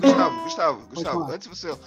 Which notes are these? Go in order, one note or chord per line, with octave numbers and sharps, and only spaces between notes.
C#4
A#3
C4
E4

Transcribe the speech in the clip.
Gustavo, Gustavo, Gustavo, antes você.